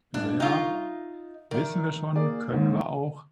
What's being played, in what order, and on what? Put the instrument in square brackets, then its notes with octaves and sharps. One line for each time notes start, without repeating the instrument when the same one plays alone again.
[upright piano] A1 G2 [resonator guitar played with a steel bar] D4
[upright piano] C2 C#6 [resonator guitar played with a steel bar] D#4 F4
[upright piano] E5
[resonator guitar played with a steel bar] D#3 [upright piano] A#4 D5 E5
[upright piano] A#3 G#4 D5
D#2 G#2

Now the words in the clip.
Also ja, wissen wir schon, können wir auch.